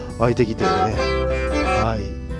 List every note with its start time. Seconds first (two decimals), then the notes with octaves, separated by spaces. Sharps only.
0.60 A2 F#3 G#4
0.97 E4 G4 C5
1.30 C3
1.51 G2 D4 A4
1.63 F#3 A#3 C4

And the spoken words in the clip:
湧いてきてね。はい。